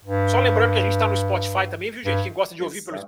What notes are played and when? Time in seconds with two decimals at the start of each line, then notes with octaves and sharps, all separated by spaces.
0.05 G2
2.05 G2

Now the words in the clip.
Só lembrando que a gente está no Spotify também, viu, gente? Quem gosta de ouvir Exatamente.